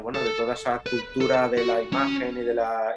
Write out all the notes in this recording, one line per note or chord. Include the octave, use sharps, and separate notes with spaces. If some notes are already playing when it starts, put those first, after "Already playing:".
A4
B4
A4
F#4
C#4